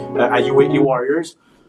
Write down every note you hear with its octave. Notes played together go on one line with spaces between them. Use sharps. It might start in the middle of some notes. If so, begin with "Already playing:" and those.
Already playing: B2 G#3 C#4
G#4
F#4
D#4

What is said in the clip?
euh, à UAE Warriors.